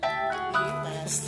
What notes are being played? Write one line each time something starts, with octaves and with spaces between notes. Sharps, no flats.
E5 G5 A5 E6
F#4 G#4
E4 D#6 F#6